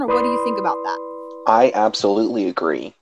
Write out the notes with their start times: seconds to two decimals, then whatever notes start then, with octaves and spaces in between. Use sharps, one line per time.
0.08 E4 B4 D5 B5 C6 D#6